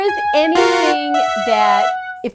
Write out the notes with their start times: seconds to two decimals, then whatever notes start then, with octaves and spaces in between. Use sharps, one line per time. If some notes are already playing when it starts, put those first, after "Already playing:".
0.08 G#5
0.55 F4 F#4 A#4
0.73 F#5
1.14 E5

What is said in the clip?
is anything that if